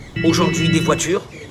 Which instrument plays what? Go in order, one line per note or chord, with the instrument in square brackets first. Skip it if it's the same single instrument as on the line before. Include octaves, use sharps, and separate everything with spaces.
[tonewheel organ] A#2 E3 F#3 E4
F#3 F#4
E3 E4
A#2 E3 F#3 E4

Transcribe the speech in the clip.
aujourd'hui des voitures